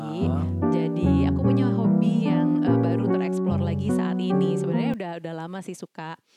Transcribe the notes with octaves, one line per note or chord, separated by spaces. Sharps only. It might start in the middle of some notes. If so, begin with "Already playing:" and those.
F#2 E3 B3
E3 A#3 D4 G4
E2 C#3 F#3 C#4 F#4
A#2 G3 C#4 G4
E3 G3 A#3
E3 B3 D4
A#2 A#3 C#4 G4 B4
F#3 C#4 F#4
F#2 C#3 G3
F#3 B3 F#4
D3 F#3 C#4 G4
E3 A#3